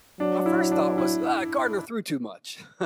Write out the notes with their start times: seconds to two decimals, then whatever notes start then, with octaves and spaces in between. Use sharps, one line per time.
0.20 F#3 D4
0.46 E4
0.71 D4
0.98 E4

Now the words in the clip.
My first thought was, ah, Gardner threw too much.